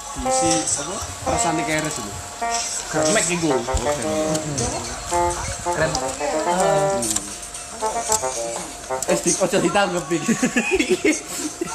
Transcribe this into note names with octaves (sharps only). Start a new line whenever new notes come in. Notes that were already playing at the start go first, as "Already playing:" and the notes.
C4
C4
A#3
A#3
D#3
C3
C3
D3
D#3
F3
F3
C3
C3
D3
D#3
F3
G3
A3
A#3
A3
C3
A#2
C3
D3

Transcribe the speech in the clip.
Diisi apa? Persane keres lho. Keren Max iku. Oh keren. ya. Keren. Heeh. Wis di ojo ditanggepi.